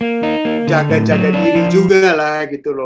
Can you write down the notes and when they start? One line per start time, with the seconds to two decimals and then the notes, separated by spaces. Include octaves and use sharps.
0.01 A#3
0.23 D#4
0.45 A#3
0.67 D3
0.90 A2
1.11 F#3
1.33 D4
1.55 F3